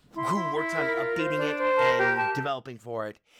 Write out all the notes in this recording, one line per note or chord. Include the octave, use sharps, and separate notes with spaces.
E4 C6
E4
E4
A#4
F4
C5
D4
C5
A#4 A5
G4
G4 A5